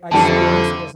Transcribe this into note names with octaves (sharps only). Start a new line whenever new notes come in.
F2 D3 E3 G3 D4 G5 A5